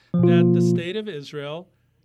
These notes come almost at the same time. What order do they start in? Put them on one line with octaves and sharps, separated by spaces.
F3 B2 F4 A#3